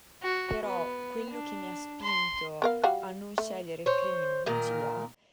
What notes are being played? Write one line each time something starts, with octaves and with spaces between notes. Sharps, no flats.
F#4
B3
D4
C6
B3 A#4 F5
G3 F#4 F5
A3
C5 C#5
A#2 D#3 A#4